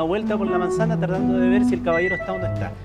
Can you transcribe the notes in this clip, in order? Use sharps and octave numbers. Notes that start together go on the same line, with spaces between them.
A3
F#4
E3
B3
B6
E5
G#2